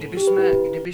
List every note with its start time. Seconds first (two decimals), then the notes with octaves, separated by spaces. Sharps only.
0.17 G4
0.27 B4
0.38 E4